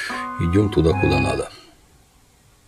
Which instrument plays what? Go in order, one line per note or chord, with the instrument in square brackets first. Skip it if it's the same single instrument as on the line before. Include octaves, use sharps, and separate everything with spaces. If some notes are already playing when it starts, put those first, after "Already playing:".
[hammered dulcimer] B3 C#5 C6
[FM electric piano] G2 [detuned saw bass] C4 [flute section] G#5